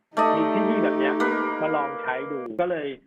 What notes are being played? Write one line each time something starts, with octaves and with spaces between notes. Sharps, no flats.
A3 D#4 G4 D5 D#5
A#3 B4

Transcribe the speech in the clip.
วิพิธีแบบเนี้ยมาลองใช้ดูก็เลย